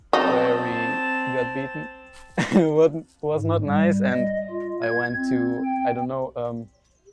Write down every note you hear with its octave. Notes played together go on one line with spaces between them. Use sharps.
F#3 C4 D#4 A5
G#2
G3
D#5
F4
G#6
C4
G5